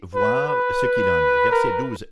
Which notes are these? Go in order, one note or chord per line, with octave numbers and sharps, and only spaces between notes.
B4
B4
A#4